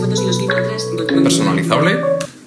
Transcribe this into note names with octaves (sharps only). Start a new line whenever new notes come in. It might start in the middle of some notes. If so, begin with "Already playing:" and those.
Already playing: B2 F#3 A4
B4
C#5
C#3 E3
D5
D5
C#5